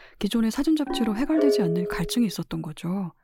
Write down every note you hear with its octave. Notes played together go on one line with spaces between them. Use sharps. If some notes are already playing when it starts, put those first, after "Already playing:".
C#4 F4
G#4 C5 D#5 E5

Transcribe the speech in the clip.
기존의 사진 잡지로 해결되지 않는 갈증이 있었던 거죠.